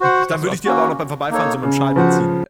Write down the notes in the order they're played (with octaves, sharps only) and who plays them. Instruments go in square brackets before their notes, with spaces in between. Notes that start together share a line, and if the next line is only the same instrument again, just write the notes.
[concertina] F#4 C5 F#5
A#3 C#4 F#4
A#3 D#4 A4 C#5
[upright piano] C#3
[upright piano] F3 [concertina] F#4 C5 F#5